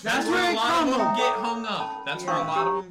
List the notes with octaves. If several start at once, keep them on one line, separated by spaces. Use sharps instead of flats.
E4 D#5
C#5 E5 G5 A#5 D#6
A4 C#5 F#5 G5 D6 D#6
C#4 A5 B5
C#4 D4 F5 C6 C#6 E6
G4 C#5 A#5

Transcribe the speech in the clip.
That's wrong. where a lot of them get hung up. That's where a lot of them